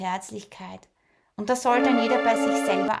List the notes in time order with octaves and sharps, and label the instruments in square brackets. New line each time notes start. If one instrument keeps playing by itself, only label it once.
[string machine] C#4 A4 D5 F5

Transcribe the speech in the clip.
Herzlichkeit. Und das sollte dann jeder bei sich selber